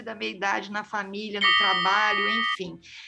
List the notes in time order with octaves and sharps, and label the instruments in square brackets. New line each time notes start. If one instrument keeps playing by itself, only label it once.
[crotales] D6 D#6 A#6 B6 C#7 G7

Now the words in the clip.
da meia-idade na família, no trabalho, enfim.